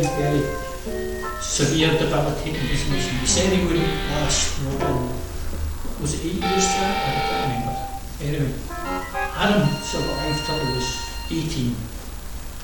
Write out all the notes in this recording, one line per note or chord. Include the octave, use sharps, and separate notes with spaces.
C5 G5 D#7
F#3 F5
A3 F#4 D#5
C6 E6 A6
G#4 A5 A#5
D#4 B4
B2 F#3 B3 F4
C#2 G#2
G3 C4 B5
F#3 G3 C4 G4
B2 D3 F3 E4
A4 A#4 G5
E4 F4
F#2 C#4 A#5 C6 E6 F6
B5
G4 C5 C#5 G5 G#5 D#6
A#5 F6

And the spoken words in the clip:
very severe debilitating disease, and they said he wouldn't last more than was it eight years, Janet? I can't remember. Anyway, Adam survived till he was 18.